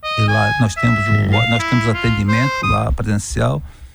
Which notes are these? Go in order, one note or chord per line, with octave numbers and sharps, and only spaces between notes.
D#5
G#5
E5
F5
E4
F4
C5
D#6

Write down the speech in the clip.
lá nós temos o, nós temos atendimento lá presencial,